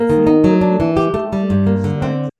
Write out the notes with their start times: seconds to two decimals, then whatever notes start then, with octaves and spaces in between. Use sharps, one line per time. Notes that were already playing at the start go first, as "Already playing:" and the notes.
Already playing: A#3
0.09 D#3
0.27 D#4
0.44 F#3
0.61 D4
0.80 E3
0.97 G4
1.14 A3
1.33 G3
1.50 G2
1.67 A#3
1.84 D3
2.02 C4